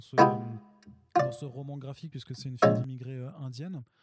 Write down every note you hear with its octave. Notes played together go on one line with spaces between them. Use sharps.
G#3 B3 E4 F4 G4 G#4
F4 D5
A#1 G#3 C#5 E5